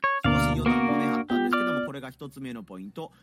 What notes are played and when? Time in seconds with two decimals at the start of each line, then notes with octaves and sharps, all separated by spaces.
0.04 C#5
0.24 D2 B2 A#3 A#4 D5 F5
0.66 A#3 B3 F#4 A#4
0.88 D4
1.30 B3 F4 G4
1.53 D5 D6 F6